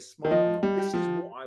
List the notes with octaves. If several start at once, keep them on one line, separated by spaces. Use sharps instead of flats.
D#3
F3 D#5
G3
G4
F3